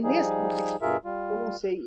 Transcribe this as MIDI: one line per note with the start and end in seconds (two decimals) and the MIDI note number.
0.04 0.76 53
0.04 0.76 55
0.04 0.76 63
0.04 0.76 68
0.82 0.97 43
0.82 0.97 47
0.82 0.97 65
0.82 0.97 68
0.82 0.97 70
0.82 0.97 76
1.05 1.56 55
1.05 1.56 65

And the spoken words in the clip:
nesse momento, eu não sei,